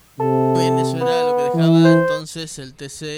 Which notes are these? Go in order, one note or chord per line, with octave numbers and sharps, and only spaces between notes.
C3 A4
B3
E3
C5